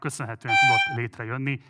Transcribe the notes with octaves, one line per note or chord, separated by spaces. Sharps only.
G5